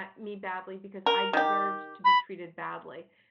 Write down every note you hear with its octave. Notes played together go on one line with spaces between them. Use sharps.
A#4
D#3 G4
B5